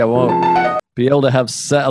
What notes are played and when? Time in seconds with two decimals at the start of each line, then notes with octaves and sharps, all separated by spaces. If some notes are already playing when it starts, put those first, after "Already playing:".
0.15 C#2 C3 F3
0.29 A5
0.42 A5
0.56 F#5
0.64 D#5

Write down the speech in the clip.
I won't. be able to have sex.